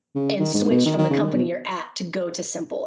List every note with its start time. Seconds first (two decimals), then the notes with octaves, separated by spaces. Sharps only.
0.15 C#3
0.39 D#3
0.54 G#2
0.65 G#2
0.70 B2
0.86 D#3
0.98 D#3
1.11 C#3
1.22 D#3
1.34 B2